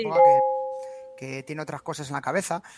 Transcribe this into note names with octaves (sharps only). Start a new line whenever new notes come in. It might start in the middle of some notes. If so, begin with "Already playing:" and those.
C5 G#5